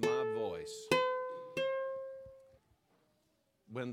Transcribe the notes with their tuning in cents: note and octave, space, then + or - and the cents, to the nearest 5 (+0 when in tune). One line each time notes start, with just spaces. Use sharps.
A4 -15
C5 -45
C5 +35